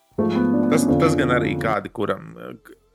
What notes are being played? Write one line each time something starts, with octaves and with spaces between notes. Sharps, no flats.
G#2 F3 A3
B3
D4
B3
C#4
F2 D3 F3